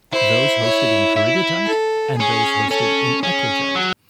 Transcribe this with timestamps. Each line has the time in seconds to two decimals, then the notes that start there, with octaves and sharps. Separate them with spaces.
0.13 E4 C5
0.64 C#5
1.16 E4
1.68 A4
2.19 C#4 G#4
2.71 C#4 A4
3.23 C#4 G#4
3.75 F#3